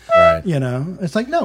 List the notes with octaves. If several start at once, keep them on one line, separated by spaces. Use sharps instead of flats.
E5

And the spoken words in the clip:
Right. You know, it's like no.